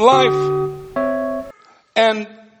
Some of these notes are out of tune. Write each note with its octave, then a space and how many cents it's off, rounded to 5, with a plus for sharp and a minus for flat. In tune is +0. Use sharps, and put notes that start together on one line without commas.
D3 -30 F#4 +45 D#6 +15
C4 -15 C#5 +0 E5 +0